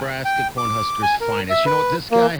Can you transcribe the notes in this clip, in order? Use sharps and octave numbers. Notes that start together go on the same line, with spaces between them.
G5
D6
G#5
A#4
E5
B4
A#3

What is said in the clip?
Nebraska Cornhuskers' finest. You know what this guy has?